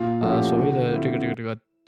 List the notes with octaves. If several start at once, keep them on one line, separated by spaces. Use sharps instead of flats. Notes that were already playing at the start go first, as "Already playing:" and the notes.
Already playing: A#2 F4
F3 A3 C#4 E4 F#4
G4
F#4
D3 F#4
G3 C4 E4